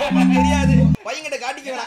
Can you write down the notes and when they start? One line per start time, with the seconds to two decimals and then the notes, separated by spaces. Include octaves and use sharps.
0.10 F#3 C4
0.37 D#2 A5
0.63 D#3 G3 B3